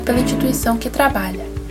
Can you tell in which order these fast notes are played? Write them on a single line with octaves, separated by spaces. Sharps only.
A3 G#3 E4 D#3 C#4